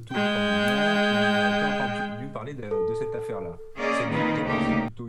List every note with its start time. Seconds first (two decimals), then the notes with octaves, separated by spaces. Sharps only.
0.12 G#3 G5
2.71 A4
3.78 A#3 C#4 G#4 D5 D#5
4.12 A#2 D#3 A#3 C4 D#4 B4
4.45 D2 C#3 A3 A#3 D#4 G4